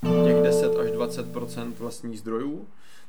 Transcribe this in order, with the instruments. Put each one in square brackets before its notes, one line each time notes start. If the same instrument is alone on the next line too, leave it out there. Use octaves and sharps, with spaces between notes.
[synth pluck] B2 F3 A4 D5